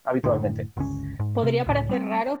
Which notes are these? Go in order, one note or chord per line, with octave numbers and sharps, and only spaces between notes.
F#1 A2 D3
G1 C#2 C#4
G#2
C3
C#2 A2
G3 C4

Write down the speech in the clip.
habitualmente. Podría parecer raro,